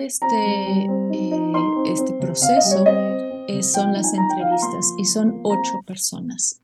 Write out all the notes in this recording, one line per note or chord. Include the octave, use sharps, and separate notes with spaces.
C4 A#5
G3
G3
C4
D#4
D#4
D#4 C6
C4
C4
C3
C3 F5
D#5
G3
C#5
C4 D#5
C4
C4
C3
F3 G5
D#4
G#5
F3 A#5
G5
F3 F5
A#5
A#3 C6
F3
F3
A#3
C4 A#5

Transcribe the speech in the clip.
este, eh, este proceso eh, son las entrevistas y son ocho personas.